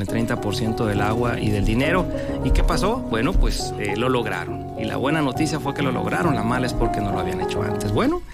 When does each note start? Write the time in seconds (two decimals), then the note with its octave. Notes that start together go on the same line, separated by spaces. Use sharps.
0.08 C#3 D#4 D#5
0.37 F#4 F#5
0.52 F1
0.66 F#4 F#5
0.95 F1 F#4 F#5
1.39 F1
1.83 C#3 D#4 D#5
2.13 C#4 C#5
2.28 C#2
2.42 A#4
2.71 C#2 B3 B4
3.15 C#3
3.59 F#1 F#4 F#5
3.89 G#4 G#5
4.03 C#3
4.18 F#4 F#5
4.47 F#2 F4 F5
4.77 C#4 C#5
4.91 C#3
5.06 F4 F5
5.35 A#1 F#4 F#5
5.65 G#4 G#5
5.80 F3
5.94 F#4 F#5
6.23 A#1 F4 F5
6.53 D#4 D#5
6.67 A#1
6.82 F4 F5
7.11 F#3 F#4 F#5
7.41 G#4 G#5
7.56 G#2
7.70 G#4 G#5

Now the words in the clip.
el 30% del agua y del dinero. ¿Y qué pasó? Bueno, pues eh, lo lograron. Y la buena noticia fue que lo lograron, la mala es porque no lo habían hecho antes. Bueno,